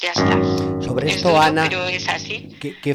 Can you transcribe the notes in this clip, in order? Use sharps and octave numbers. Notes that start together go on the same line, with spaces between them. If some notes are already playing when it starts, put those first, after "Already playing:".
G#1 F#2